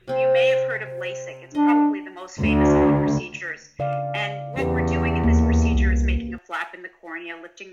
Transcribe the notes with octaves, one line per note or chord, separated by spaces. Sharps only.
C3 C4
D4 D#5
D2
C#3 D5 F5
E2 C#4 G4 B4
D#2 A#3
C2